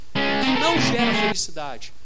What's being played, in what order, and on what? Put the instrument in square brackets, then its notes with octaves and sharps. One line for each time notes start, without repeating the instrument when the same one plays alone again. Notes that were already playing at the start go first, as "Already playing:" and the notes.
[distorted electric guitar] G#3 C#4
C4 D#4
A4 A#4
A2 C3
G3 A#3
A3 G#4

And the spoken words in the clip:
o que não gera felicidade: